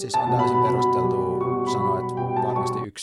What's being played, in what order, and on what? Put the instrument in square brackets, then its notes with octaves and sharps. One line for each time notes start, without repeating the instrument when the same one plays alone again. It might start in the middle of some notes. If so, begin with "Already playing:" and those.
Already playing: [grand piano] G3
[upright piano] A5
[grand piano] B2
[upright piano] B5
[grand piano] B2 [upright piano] B5
[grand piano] G3
[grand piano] B2 [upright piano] C#6
[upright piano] B5
[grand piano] G3
[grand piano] B2 [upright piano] G5
[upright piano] A5
[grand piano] G3 [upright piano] C#6